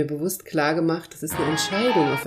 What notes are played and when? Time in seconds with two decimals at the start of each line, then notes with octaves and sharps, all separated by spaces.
1.31 F2 D#3
1.51 G#4
1.73 E4
1.90 G5 A5
2.06 A#4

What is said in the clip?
mir bewusst klar gemacht, das ist eine Entscheidung, auf